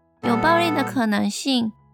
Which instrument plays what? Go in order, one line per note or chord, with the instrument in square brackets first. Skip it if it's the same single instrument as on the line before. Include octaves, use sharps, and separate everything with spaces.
[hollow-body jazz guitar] A#2 G3 [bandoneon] B3 A4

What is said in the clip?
有暴力的可能性，